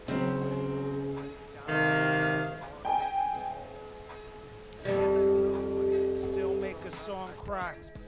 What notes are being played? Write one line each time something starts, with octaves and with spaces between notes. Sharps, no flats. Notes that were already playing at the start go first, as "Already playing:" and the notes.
C#3 F#3 C4
C3 D#3 F5
G5 G#5
F2 G3 G4